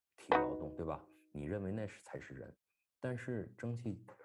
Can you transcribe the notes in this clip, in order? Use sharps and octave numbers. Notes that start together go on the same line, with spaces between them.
D#4 F#4 B4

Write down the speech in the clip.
体力劳动，对吧？你认为那是才是人，但是蒸汽